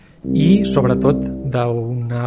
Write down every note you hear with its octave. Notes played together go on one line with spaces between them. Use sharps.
C2